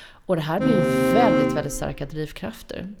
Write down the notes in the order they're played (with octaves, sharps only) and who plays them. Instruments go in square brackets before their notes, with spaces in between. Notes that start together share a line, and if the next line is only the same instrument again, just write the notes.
[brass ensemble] D#2 C3 [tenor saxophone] C4